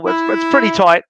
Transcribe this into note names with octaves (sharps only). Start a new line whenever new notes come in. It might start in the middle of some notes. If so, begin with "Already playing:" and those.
E4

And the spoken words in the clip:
But it's, it's pretty tight.